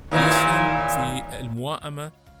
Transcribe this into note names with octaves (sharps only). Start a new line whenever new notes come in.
D#2 A#2 E3